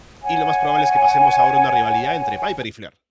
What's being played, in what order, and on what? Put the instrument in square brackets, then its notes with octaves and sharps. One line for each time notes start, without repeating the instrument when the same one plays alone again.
[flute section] C#5 F#5 G#5